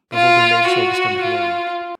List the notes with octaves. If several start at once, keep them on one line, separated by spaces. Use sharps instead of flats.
F4
F#4
F4